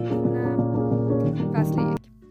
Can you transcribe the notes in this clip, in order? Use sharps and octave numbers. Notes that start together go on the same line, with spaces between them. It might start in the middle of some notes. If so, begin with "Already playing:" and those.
Already playing: A#2
A#3 C#4 G#4
A#2
A#3 C#4 G#4
A#2
A#3 C#4 G#4
A#2
A#3 C#4 G#4
D#3
G3 A#3
D#3
G3 A#3